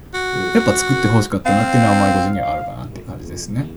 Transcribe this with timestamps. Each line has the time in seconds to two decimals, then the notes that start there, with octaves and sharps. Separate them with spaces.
0.14 F#4
1.46 C4 F5